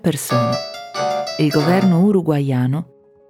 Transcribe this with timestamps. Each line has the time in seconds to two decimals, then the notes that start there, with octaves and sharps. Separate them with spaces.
0.30 D2 D3 G3 C#5
0.53 E5
0.74 F5
0.95 D2 D3 G3 F#5
1.11 F5
1.27 E5
1.51 E5
1.59 C2 B2 F#3 F5
1.81 F5